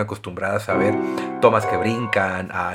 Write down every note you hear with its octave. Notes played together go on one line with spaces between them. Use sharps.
C3 G3 E4 F#4 C5 C#7
A#4 C5 C#5 F#5